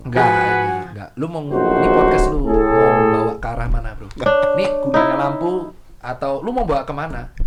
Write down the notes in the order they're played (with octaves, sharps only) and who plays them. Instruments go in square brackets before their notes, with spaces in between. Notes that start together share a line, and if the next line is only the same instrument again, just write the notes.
[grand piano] F3 G#4 [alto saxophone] F#4 [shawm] B4 [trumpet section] F#5 G#5
[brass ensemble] A#1 F#2 A2 D#4 F#4 C5
A2 G#4 A4
[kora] D4 [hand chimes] C#5
[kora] D#4 E4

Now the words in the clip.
Enggak, anjir, enggak. Lu mau ini podcast lu mau bawa ke arah mana, Bro? Ini gunanya lampu atau lu mau bawa ke mana?